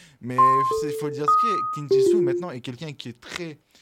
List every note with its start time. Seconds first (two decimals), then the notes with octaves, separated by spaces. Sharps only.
0.38 C6
0.71 A4
1.28 D#6
1.91 G4
2.06 F4